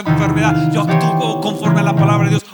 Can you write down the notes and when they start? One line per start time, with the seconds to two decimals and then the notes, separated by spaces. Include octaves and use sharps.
0.05 E2 C3 D#3 D#4 B5
0.46 F5
0.87 E3 B3 D#4 G4 C5 C#5
1.64 C#3 E3 G#3 A#3
1.97 B2 D#3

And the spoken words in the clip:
enfermedad. Yo actúo conforme a la palabra de Dios.